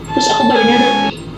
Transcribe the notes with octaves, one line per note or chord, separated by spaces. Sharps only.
A5
G#3 C#4 F#4 A4 C#5 G#5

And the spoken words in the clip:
terus aku baru nyadar ih